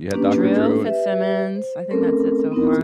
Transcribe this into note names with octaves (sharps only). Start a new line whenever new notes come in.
A#3 C#4 D4 G4 B4
G4 B4 E5
C5
A3 C4 C#4 A4 A#4
B3 C4 D#4 E4 A#4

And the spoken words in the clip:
You had Dr. Drew, Drew. and- Fitzsimmons. I think that's it so That's far.